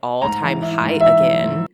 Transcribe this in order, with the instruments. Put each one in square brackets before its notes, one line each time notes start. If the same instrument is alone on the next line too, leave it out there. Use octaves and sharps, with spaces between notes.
[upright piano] G#2 [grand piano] A#5
[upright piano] E3
E4
G#2
[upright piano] E3 [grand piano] E5
[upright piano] E3
G#2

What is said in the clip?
all time high again.